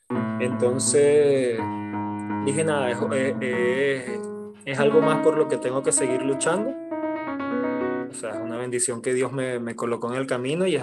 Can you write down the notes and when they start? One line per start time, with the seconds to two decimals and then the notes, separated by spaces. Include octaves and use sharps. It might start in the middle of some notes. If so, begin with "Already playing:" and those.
0.10 B2
0.15 A2
0.52 A2
0.86 B2
1.58 G#2
1.93 G#2
2.30 G#2
3.00 A2
3.35 A2
3.53 F#3
4.07 G#3
4.78 A3
4.91 C#4
5.02 D#4
5.85 C#4
5.97 D#4
6.09 E4
6.21 E4
6.32 E4
6.44 D#4
6.56 E4
6.91 D#4
7.03 D#4
7.16 D#4
7.27 C#4
7.40 C#4
7.51 B3
7.63 D#4
7.81 F#4
8.33 E4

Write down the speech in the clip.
Entonces, dije, nada, es, es algo más por lo que tengo que seguir luchando. O sea, es una bendición que Dios me, me colocó en el camino y es